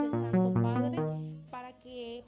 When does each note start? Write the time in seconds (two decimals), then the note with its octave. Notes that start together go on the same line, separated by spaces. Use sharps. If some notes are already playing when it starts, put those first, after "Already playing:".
Already playing: D4
0.13 A#2
0.33 F#3
0.55 A#2
0.76 B3
0.97 D#3